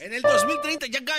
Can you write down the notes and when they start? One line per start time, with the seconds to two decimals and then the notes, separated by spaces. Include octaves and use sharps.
0.24 D5